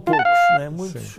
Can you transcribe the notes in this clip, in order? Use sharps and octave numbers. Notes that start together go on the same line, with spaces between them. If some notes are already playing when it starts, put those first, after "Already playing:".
F4
A5
F#5
F5